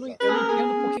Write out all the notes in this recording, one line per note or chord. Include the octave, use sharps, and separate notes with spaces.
C#4 B4
G#4
A#3 A#4
B3 G#4
C#4